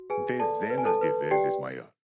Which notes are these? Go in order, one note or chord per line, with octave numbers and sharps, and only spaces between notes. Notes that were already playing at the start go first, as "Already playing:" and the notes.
Already playing: F#4
G#4 B4 G#5
A4 D5 A5
B4
G#5
A4 A5
B4
G4 D5 G5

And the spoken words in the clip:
dezenas de vezes maior.